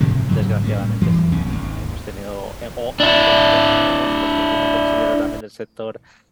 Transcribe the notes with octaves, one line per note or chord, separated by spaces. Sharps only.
G#2 C3 F3 G#3
G#2 C#3 F#3
A2 G3 A#3 C#4
F2 E3
F1 B1 C#4
G#1 D#2
D4 E4